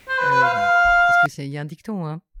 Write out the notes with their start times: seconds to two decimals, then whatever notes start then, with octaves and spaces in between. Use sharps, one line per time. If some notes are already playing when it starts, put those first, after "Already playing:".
0.09 C5
0.19 B4
0.31 B4
0.42 F5
0.53 F5